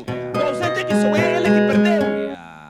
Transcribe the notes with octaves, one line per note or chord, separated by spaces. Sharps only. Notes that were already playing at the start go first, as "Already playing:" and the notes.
B2
B2 D#5
B2 D#5
G#3
B2
G#3
G#3
C#4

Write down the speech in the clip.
Yeah. O ausente é que sou eu, ele é que perdeu. Yeah.